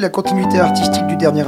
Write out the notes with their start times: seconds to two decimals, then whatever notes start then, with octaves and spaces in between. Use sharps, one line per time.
0.25 B3 G5
0.43 G2 A5
0.62 G2 F#5
0.81 D4 F#5
0.92 F#5